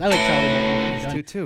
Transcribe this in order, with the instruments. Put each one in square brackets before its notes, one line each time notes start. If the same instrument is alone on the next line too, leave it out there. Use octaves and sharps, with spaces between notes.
[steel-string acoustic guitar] F#2 A2 B4 [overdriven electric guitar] D3 F#4 [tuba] A3 [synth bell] A5 G7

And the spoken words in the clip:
I like Charlie Morton getting It's it done.